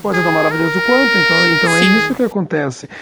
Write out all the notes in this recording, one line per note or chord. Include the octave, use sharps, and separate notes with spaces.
G#4
A#4
G#4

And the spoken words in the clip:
Pode ser tão maravilhoso quanto, então, então é isso que acontece.